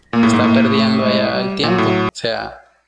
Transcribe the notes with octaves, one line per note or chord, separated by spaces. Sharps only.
A#2 A#3
A2
G#2
A2 A#3
A3
G#3
G3
A#2 F#3
A2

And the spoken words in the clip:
se está perdiendo allá el tiempo. O sea,